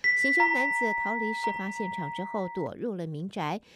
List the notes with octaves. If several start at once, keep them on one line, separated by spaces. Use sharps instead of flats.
B6
A#5
A#5